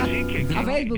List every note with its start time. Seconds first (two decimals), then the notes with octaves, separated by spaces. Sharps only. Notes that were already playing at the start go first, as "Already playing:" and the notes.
Already playing: F#2 F3 B3 F6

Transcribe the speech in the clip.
Sí, sí, que, que- A Facebook.